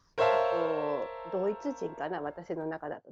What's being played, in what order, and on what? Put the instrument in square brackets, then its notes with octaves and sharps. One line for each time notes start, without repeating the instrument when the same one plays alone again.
[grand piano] A#4 C5 C#5 E5 F5 A5